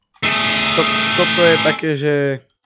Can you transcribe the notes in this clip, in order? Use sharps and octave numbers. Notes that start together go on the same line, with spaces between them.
A3 G#4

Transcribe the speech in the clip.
to, toto je také, že...